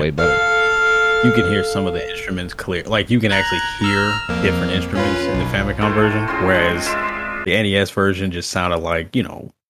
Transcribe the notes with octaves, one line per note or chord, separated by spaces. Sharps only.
A4 F5
A#5 F#6 G#6
A#5 E6 F6
F2 A#3
C#4 F4 B4
B1
A2 A3 A4 C5
C4 C#4 F4 G#4
G#3
F4 D5 E5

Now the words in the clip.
way better. you can hear some of the instruments clear. Like you can actually hear different instruments in the Famicom version, whereas the NES version just sounded like you know